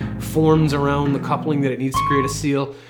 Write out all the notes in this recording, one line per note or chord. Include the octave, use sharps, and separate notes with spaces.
A#1 G#2 C3
D1 D#2 C#4
B2 E3 F#3
G#1 D3 C6 C#6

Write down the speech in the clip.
forms around the coupling that it needs to create a seal.